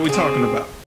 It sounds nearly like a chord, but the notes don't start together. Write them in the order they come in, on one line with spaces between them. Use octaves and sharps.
D4 G#4 C4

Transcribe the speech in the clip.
we talking about?